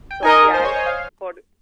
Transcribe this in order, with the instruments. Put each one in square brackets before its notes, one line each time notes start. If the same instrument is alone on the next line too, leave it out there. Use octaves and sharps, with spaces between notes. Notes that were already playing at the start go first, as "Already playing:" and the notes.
[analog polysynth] G5
[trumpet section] D#4 A#4 D#5 [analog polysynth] G#5
[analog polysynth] C5
C#5
D#5
F5